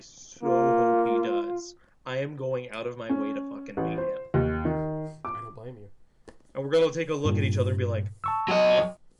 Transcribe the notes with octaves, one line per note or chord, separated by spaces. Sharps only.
A#3 F4
C#4
A1
C5
D#2
D#3
D6
G2 A#2
A5 C#6 E6
F#3 D#5